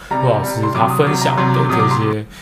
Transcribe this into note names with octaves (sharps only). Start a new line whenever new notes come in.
C3 G3 A#5
C3 G3
C6
C3 F#3 D6
D#6
C3 F#3 D6
A#5
C3 F#3 C6
D6
C3 F#3 D#6
D6
C6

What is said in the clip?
陆老师他分享的这些